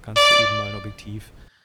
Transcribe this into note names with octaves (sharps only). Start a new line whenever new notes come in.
D5